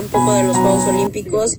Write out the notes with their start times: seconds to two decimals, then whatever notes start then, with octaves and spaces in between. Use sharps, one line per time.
0.14 B2 G#5 B5
0.54 F#3 F#5 A#5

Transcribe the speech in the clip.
un poco de los Juegos Olímpicos.